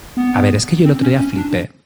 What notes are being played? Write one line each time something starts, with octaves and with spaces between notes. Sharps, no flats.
B3
C4
C#4
C#4
D4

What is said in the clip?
A ver, es que yo el otro día flipé.